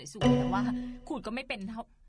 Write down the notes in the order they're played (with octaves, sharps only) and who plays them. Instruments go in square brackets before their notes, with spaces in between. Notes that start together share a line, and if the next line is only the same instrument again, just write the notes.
[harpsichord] C#3 B3 B5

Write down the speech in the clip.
สวยๆแต่ว่าขูดก็ไม่เป็นเท่า